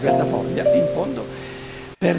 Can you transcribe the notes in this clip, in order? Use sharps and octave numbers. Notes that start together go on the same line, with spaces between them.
C3 F3 A#3 E5
D5